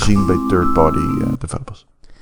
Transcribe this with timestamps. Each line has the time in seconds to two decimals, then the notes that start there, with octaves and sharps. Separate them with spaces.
0.16 G#3 C4 E4 D6
0.62 E6
1.09 A3 C4 D#4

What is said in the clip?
zien bij third-party developers.